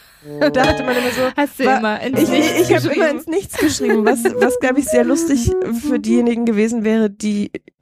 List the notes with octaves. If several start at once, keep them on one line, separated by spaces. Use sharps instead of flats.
D3
D#5 G#5
B2 G#3 C4
B3 F4 D5
G#6 F#7
D#5
G#4
A#3
B4
C4
D#5
E4
A#3
F#4
A#3
D4
F4